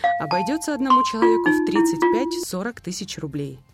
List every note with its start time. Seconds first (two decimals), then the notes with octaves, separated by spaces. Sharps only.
0.04 F5
0.31 A5
0.90 C6
1.22 F4
1.46 D#4
1.75 E4
2.02 F4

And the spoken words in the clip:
обойдется одному человеку в 35-40 тысяч рублей.